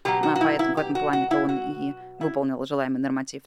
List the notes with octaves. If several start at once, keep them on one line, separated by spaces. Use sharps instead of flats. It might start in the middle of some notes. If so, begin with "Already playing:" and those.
B2 F#3 G4
F#4
F#4
E4
E4
G4
F#4
F#4
E4
F#4
E4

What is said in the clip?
а, поэтому в этом плане-то он и выполнил желаемый норматив.